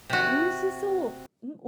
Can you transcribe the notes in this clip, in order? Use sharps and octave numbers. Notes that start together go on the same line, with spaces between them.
C3 F#4